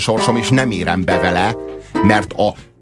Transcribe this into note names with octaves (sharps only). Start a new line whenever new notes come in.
G#3 G4 D5 F#5 B5
D#4 G4 A#4 C5 D#5 E5
B3 D#4 E4 A4 B5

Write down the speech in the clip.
sorsom, és nem érem be vele, mert a